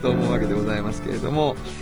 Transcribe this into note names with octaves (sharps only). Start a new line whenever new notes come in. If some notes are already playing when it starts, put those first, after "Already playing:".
C2 D3 F3 A3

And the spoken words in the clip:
と思うわけでございますけれども、